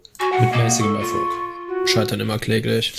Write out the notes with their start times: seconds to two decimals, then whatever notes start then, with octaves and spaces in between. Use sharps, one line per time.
0.20 F#4 G#5
0.32 F#4 F#5
0.52 A#3 D#5
0.80 A4 C#6
1.00 F4
1.68 F#4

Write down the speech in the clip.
Mit mäßigem Erfolg. Scheitern immer kläglich.